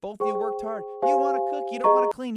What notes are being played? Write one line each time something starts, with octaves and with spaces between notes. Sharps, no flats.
G#4 C5 G5 C#6
G4 C5 F5 G#5
G#4 D#5 A#5 C#6